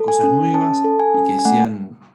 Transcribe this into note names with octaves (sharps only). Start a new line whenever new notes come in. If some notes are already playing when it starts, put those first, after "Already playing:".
Already playing: A4
G#5
C#4
C#4 A5
A4
G#5
C#4
G#5
A3 F#5